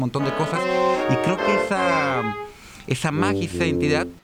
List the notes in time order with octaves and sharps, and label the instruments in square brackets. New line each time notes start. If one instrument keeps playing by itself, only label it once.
[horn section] D3 E3 G#3 B3 C#4 E4
F#3 C4 C5
D#4 F#4 G#4 A#4 C#5
G2 A#2 A3 C5
F#2 C#4 C5
G#4
[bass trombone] G2
F2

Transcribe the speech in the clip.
montón de cosas. Y creo que esa, esa magia, esa identidad